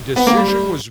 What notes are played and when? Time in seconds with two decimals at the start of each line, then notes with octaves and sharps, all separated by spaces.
0.16 B3
0.27 A#3
0.37 G3
0.48 G3